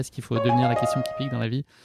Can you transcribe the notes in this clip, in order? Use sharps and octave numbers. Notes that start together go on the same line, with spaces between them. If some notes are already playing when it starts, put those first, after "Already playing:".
C#5
G#5
F5
D#5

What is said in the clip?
Est-ce qu'il faut devenir la question qui pique dans la vie?